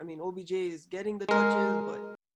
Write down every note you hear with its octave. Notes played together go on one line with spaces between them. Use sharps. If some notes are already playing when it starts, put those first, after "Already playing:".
G#3 A#4